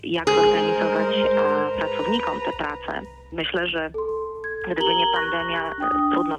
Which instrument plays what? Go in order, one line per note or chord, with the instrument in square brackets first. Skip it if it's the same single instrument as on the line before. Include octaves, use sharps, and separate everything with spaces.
[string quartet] G#3 A#4 [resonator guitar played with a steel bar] G#4 [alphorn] C5
[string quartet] B4 A#5
[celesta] A4 C6
G#6
G4 A#4 A#5 F#7 G7
C#6 F#6 A#6
D4 G5 D#6